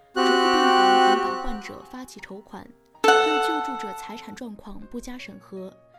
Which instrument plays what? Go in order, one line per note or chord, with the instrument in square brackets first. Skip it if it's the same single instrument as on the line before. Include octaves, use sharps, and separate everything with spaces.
[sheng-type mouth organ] C4 F#4 G4 F#6
[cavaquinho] A4 F#5